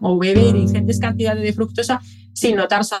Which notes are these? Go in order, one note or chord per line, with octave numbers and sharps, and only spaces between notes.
G2 A#2